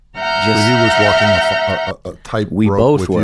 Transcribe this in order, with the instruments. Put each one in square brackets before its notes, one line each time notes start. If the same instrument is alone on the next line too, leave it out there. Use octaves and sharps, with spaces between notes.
[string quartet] E5 F#5 A#5 F6 G6